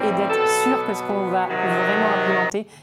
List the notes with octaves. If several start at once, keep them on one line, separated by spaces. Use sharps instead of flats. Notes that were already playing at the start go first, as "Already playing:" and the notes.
Already playing: A2 E3 G3 C4
B2 F#3 B3 A4
C3 D#3 F#3